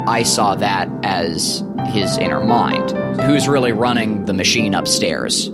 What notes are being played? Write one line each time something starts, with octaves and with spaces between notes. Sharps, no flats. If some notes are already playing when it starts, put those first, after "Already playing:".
Already playing: C2 A5
G3
C2
C3
C2
G3
C2 G5
E5
C3
C5
C2
A4
G3 C5
D5
C2
E5
C3
G5
G2
A3
G2
D3 D5
C5